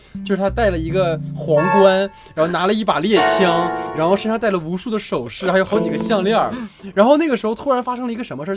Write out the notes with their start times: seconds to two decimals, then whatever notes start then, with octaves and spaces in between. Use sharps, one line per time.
0.15 G3
0.48 B1
0.89 D3 F3 C4
1.57 A#4 C#5 A5
3.16 A#2 E3 A3 F4 F#4 A#4 C#5 F#5
5.75 E3 F3 A3 B4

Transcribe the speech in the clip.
就是他戴了一个皇冠，然后拿了一把猎枪，然后身上戴了无数的首饰，还有好几个项链。然后那个时候突然发生了一个什么事儿？